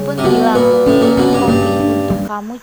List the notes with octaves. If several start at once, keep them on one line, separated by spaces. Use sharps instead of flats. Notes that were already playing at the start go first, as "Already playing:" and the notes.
Already playing: C#3 G3
C3
B2 F#4
A#2 B4
A2 C#4
A#2
B2 C#4
G2
G2 A#3
D4
G3